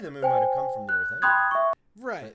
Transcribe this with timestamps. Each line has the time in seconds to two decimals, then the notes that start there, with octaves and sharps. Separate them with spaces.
0.23 C5 G5 G#5
0.89 F#6
1.22 G5 B5 C6 D#6 F#6 G#6
1.51 E5 C#6